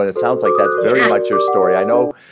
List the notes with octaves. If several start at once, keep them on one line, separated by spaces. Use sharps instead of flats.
F#4 A4 C5
F#4 A4 C5 D6
D#6
F#6
F#4 A#4 D5
F#4 A#4 D5
G4 A#4 D5 D6
F#5
G4 A#4 D5
D4 A4 D5